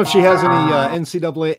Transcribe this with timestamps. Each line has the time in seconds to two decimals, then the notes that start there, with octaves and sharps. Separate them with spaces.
0.05 D#3 F5
0.17 F#5
0.26 F#3 C#5 F5
0.45 C3 C#5 F5
0.66 A#3
0.77 F5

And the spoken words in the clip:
if she has any uh, NCAA